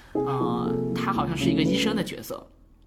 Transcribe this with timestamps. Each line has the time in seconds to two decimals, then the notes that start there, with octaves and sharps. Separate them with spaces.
0.15 C3 G#4
0.40 F3 A#3 G#4
0.65 C3 A4
0.91 F3 A#3
1.15 C#2
1.41 C#3 F3 A3 C#4
1.65 C#2 B4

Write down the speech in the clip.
呃，它好像是一个医生的角色，